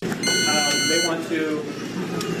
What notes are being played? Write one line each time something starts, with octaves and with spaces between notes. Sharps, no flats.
F#6 C7